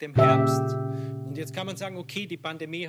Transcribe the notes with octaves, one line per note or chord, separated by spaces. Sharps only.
A#2 C#3 G4 E5